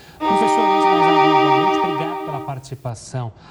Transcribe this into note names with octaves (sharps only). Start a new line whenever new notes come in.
D#4 G4